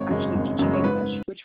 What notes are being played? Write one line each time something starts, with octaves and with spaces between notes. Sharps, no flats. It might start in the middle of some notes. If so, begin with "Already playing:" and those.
Already playing: G#1 C#5
F#2 C#3 G#3
G#1
F#2 C#3 G#3
C#5
G#2 B4